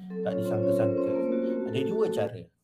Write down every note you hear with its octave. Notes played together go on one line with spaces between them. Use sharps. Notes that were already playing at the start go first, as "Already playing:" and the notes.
Already playing: F#3
C4 A4
C#4 C#5
F4
C4 C5
F4
C#4 C#5
A#4
C4 C#4 C5
C4 C5
A3
A#3 A#4
A3
F#4
A3 F#4
A4
A3
F#4
F#4
A4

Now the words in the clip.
Tak disangka-sangka. Ada dua cara.